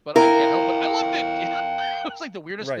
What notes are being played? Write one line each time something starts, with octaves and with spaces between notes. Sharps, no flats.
E4 A#4 F5 G5